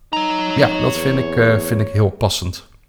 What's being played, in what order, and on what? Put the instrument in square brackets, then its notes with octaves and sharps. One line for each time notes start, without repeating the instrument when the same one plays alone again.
[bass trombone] D#4 [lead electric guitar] C#5 A#5
[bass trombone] E2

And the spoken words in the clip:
Ja, dat vind ik, uh, vind ik heel passend.